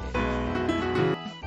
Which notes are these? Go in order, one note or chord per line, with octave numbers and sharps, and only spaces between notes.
B1 B2 G#3 B4
F#4
E4
F#4
C#3 E3 F#4